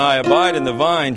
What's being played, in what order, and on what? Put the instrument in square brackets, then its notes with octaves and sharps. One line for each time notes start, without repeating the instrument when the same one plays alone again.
[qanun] F4 D#5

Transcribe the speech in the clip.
I abide in the vine,